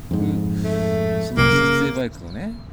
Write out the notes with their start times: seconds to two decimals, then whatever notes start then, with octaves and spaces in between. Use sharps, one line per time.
0.11 F2 G#2
0.64 A3
1.37 C2 F#2 A#3
1.52 C#3